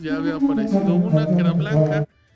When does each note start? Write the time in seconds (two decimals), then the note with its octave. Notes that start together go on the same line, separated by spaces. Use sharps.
0.09 C#4
0.24 D4
0.40 C#4
0.55 A3
0.71 G3
0.86 F3
1.09 D#3
1.28 F#3
1.33 F3
1.45 E3
1.56 D3
1.68 D3
1.77 D#3
1.86 D3